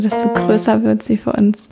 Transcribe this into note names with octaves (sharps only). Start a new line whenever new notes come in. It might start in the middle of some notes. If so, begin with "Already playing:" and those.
A#3
F3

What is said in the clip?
desto größer wird sie für uns.